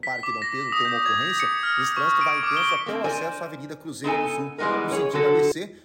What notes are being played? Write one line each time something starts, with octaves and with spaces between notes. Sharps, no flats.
B6
D6
A#6
D#6
G6
G#6
C#7
F6
C#6
D7
D6
G7
A#3 C4
A#4 C5 D5 G#5
B3 D#4 A4 G#5
E3 G3 G#3 B3 D#4 A#4
G#4 C#5
D3 F#3 F#4 A4